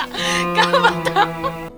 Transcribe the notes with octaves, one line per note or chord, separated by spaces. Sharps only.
F3
E3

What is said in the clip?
頑張った。